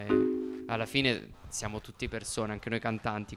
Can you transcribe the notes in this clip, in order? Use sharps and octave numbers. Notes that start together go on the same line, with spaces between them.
C4 D#4 F#4 G#4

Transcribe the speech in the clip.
E alla fine siamo tutti persone, anche noi cantanti.